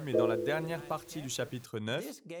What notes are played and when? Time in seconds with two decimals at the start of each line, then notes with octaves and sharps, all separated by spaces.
0.12 E4 F4 A4 B4 C5 D#5